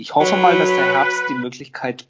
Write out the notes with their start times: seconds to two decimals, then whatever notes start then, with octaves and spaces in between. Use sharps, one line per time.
0.21 F#3 B4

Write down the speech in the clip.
ich hoffe mal, dass der Herbst die Möglichkeit